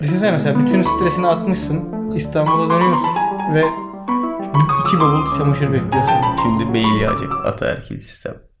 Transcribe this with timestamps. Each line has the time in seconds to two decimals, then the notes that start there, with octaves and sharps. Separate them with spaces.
0.08 E4
0.24 B2
0.39 G#3
0.55 B3
0.71 E4
0.85 D2 B5 C#6
1.01 D3
1.16 F3
1.32 A3
1.48 D2
1.62 D3
1.78 F3
1.93 A3
2.08 D2
2.25 D3
2.40 F3
2.46 B5 C#6
2.55 A3
2.70 G3 C6 D6
2.81 B5 C#6
2.86 B3
2.93 A#5 C6
3.01 E4 A5 B5
3.16 G3 G#5 A#5
3.31 G3
3.38 G#5 A#5
3.47 B3
3.62 E4 A#5 C6
3.77 G3
3.93 G3
4.08 B3 B5 C#6
4.23 E4
4.39 G3
4.54 C#2 B5 C#6
4.69 C#3 C#6 D#6
4.84 F3 D6 E6
5.00 C#2 C6 D6
5.16 C#2
5.32 C#3
5.47 F3
5.62 C#2
5.77 C#2
5.92 C#3 G#5 A#5
6.07 F3 G5 A5
6.23 C#2 A5 B5
6.38 C#2 A#5 C6
6.53 C#3
6.69 F#3
6.84 A3 B5 C#6
7.01 C#2
7.07 D6 E6
7.15 C#3
7.30 F#3 D6 E6